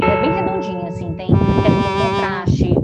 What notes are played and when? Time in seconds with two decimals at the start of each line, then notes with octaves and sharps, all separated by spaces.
0.02 F#3 A4
1.31 G3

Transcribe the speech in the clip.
é bem redondinha, assim, tem questão do contraste